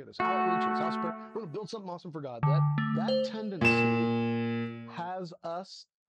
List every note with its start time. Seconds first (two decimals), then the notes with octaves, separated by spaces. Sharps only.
0.20 A3 F#4
2.43 D3
2.78 A3
3.08 C5
3.61 A#2 E7